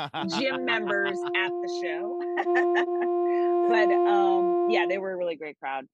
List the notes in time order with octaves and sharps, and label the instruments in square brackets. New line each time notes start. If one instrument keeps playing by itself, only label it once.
[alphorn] E4
F4
F4
F4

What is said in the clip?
gym members at the show. but um yeah, they were a really great crowd.